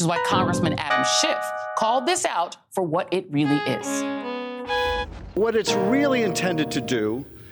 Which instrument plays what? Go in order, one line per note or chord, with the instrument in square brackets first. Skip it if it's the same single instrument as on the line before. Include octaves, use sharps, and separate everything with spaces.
[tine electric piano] B4 A#5 B5
A1 G2 B2 C5
D#5 F#5 G#5 D6 F#6 A#6
[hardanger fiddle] G#4
G#3 C#4
B3
B4 G#5
[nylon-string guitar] B2 D#3 G3 A#3 A#4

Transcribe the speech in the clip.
is why Congressman Adam Schiff called this out for what it really is. What it's really intended to do